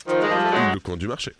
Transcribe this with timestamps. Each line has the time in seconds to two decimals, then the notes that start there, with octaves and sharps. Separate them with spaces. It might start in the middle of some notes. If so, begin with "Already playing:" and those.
0.07 D#3 F3
0.22 G#3
0.30 F3 G3
0.43 A3
0.52 F#3 G#3